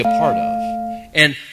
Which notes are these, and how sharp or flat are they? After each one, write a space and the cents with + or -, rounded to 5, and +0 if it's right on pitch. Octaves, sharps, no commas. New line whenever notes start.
A3 +5 F5 +0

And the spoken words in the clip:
a part of? And